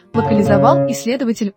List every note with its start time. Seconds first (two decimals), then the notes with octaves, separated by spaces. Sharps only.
0.14 D3
0.25 C#3
0.35 A3
0.45 C#3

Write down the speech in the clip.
локализовал исследователь